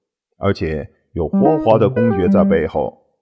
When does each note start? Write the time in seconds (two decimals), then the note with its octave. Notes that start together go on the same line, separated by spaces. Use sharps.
1.33 G3
1.45 D#4
1.71 C3
1.96 B4
2.10 G4
2.27 G3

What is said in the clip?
而且有霍华德公爵在背后，